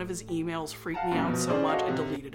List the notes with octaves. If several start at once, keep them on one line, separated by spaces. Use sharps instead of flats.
F5 F#5 A5 A#5
F#2 A#2
B2 F3
C#4 G#4 C5 D5
F#4 A4 C#5 D#5 F5
C3